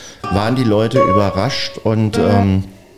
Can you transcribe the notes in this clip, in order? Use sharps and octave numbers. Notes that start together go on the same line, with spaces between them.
G4
C#5
A#3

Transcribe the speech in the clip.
waren die Leute überrascht und ähm,